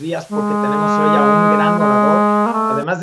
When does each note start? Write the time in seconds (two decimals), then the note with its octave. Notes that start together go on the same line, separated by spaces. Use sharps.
0.32 G#3
1.79 G#3
2.46 A#3
2.53 A3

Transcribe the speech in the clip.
días porque tenemos hoy a un gran orador. Además